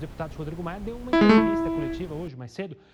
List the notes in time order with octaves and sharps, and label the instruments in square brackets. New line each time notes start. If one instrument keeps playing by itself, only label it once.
[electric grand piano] E4
G#3
A3
E4